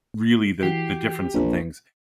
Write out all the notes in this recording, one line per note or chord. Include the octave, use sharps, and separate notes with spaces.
E3 F#4 G4 C7
A#1